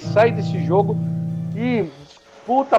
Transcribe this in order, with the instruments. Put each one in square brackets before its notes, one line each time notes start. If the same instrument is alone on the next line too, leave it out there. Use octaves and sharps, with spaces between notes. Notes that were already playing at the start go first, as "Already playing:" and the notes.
[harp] A2 C3 E3 G3 A#3 D#4